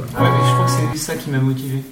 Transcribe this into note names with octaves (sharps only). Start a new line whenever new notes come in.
B2 C#4